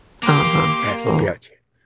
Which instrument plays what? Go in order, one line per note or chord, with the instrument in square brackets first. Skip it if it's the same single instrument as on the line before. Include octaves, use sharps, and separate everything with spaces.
[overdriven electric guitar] A#3 [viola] G4 C6 [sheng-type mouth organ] D6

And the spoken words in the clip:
啊哈，哎，说不要钱，